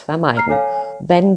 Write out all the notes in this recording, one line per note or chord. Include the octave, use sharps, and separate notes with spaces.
A#5 F6 C7
A4 C#5 F5 G#5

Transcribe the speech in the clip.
vermeiden. Wenn